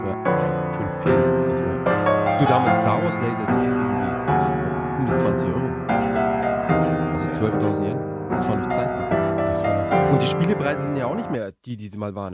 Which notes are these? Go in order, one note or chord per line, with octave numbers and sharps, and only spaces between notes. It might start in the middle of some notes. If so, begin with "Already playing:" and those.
Already playing: A2 F#3
F2 D3 F3 B4 C#5
E2 C3 F3
G#2 F3 C5 D5
C#5 D#5
F5 G5
F#5 G#5
A2 F3 F5 G5
C2 B2 G3
D#2 C#3 F#3 F#5 G#5
E2 C3 F3
C2 A#2 G3 F5 G5
E5 F#5
D#5 F5
E2 C3 D#3 D#5 F5
G#2 D#3 G3
C2 B2 F#3
D#5 F5
F5
G2 E3 G3 D5 E5
D5 E5
D#5 F5
F2 D3 G3 F5 G5